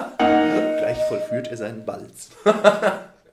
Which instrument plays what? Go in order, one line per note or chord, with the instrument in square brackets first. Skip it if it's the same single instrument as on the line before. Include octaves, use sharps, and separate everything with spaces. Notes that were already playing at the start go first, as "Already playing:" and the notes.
[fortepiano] A#3 D#4 F#5 [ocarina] D#5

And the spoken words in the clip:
Gleich vollführt er seinen Balz.